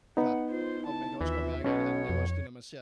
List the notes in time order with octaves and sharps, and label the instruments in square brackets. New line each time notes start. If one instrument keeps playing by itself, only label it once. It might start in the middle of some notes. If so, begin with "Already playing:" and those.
[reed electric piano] B3 D#4 [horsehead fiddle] F#5
[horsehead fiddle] F4 C5
E4 A5
[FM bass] D#2 [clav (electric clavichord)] E3 [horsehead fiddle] F4 E5
[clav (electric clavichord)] B1 B2 [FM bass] C#4 [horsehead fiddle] C#5
[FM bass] F2